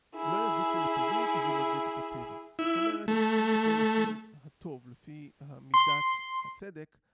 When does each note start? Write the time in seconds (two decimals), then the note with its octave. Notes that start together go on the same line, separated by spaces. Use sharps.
0.16 E4 G#4
2.59 E4
3.08 A3
5.74 C6